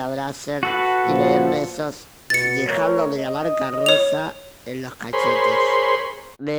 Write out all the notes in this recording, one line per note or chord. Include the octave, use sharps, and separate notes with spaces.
F#4 A4 B4
A#2 F3
B2 A6 C#7
A3 A#4 C#5
D#5
C#5 F7
G#4 A#4 C5 C#5 B5 C6